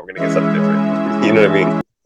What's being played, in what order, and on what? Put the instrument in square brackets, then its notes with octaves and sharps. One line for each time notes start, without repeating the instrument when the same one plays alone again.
[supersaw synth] E3 G#3 C#4 E5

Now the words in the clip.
We're gonna get something different. you know what I mean?